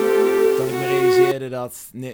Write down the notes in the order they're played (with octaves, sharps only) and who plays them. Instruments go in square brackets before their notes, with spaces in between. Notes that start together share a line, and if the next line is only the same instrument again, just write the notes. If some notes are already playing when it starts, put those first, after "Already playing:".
Already playing: [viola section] A3 C4 F4 G4 A4
F#4